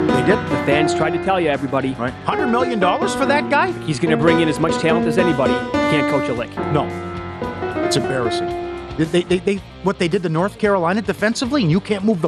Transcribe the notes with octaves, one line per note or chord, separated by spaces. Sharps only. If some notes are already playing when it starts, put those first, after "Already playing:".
Already playing: F#2 D#3 F#3
B3
B3
D4
F4
G#4
F#4
F4
D4
B3
A#2 F#3
A#3
B3
B3
A#3
B3
B3
D4
F#2 F3
B3
F#4
D#4
F4
F#4
F4